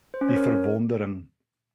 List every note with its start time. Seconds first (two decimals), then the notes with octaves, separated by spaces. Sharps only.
0.14 C5
0.21 C#4
0.29 C#5
0.36 A#4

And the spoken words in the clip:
die verwondering,